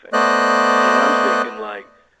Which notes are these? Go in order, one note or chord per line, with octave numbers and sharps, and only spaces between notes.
A3 B3 C5 D5 D#5 F#6